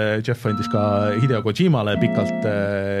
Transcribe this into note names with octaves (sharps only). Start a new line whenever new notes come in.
A#3 E6
F3 G#3 A#3 C4 E5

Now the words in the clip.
Jeff andis ka Hideo Kojimale pikalt